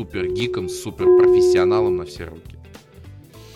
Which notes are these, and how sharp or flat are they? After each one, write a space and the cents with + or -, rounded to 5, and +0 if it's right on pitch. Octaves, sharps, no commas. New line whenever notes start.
F#4 -25
F#4 -40